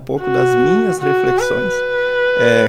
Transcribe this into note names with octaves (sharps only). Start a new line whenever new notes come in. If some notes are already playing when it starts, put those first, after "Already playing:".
F#4
F#4
B4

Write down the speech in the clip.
pouco das minhas reflexões é,